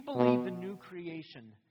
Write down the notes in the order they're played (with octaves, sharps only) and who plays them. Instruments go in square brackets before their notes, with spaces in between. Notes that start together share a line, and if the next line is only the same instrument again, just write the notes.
[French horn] B2